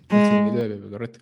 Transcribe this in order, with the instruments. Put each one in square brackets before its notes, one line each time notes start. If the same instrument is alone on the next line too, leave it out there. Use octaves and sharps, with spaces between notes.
[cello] G#3